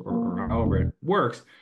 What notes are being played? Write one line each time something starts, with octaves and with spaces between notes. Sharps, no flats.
A#3
A#3
E1
E1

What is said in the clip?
or, or however it works.